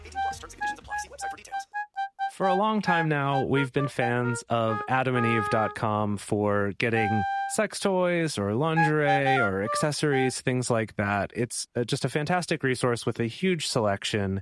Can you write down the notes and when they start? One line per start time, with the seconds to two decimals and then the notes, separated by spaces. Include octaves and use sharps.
0.16 G5
0.61 G#5
0.91 G#5
1.21 G5
1.52 G5
1.75 G#5
1.97 G5
2.20 G5
2.42 G5
2.87 G#5
3.33 G5
3.56 A#4
3.79 D5
4.01 G5
4.23 A#4
4.69 G#4
5.15 G#4
6.96 G5
8.76 G#5
9.07 G5
9.25 G5
9.37 F5
9.67 D5
10.12 G5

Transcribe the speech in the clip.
18 plus terms and conditions apply. See website for details. For a long time now, we've been fans of adamandeve.com for getting sex toys or lingerie or accessories, things like that. It's uh, just a fantastic resource with a huge selection.